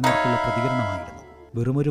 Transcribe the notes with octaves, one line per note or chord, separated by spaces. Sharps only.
D#4 C#5 E5 F5 B5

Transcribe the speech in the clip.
നേർക്കുള്ള പ്രതികരണമായിരുന്നു. വെറുമൊരു